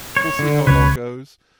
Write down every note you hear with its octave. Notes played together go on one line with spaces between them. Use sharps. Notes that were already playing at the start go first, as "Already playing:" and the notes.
C#5
D3
C#2 C#3 B4 C#5